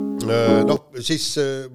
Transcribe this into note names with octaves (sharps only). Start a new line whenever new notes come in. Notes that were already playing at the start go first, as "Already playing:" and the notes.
Already playing: G#3 C#4 G#4
G#3 C#4 E4 G#4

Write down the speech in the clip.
noh, siis